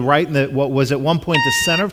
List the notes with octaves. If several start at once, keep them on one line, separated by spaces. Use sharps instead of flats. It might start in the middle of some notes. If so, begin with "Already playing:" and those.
A#5